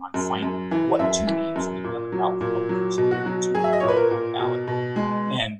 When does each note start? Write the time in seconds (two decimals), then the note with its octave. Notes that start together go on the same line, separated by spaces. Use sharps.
0.14 F#2
0.43 F#2
0.71 E3
0.99 F#2 E5
1.27 E3
1.56 F#2
1.84 A#2
2.12 F#3
2.41 A#2
2.69 F#3
2.98 B2
3.11 F#4
3.26 F#3
3.55 F#3 G#4
3.64 E5
3.73 D#5
3.80 A#2 C#5
3.88 B4
3.96 A#4
4.11 A#2
4.39 B2
4.68 B2
4.96 G#3